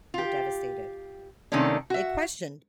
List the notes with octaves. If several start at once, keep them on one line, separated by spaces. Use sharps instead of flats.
F4 G4
C3 D#3 A3 A#3 C#4 D4
F#4 E5